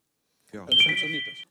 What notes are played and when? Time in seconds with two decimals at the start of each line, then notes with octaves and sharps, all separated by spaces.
0.72 G7
0.80 D7
0.89 B6